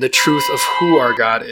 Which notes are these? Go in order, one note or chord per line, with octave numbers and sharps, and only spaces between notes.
C5 B5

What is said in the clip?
the truth of who our God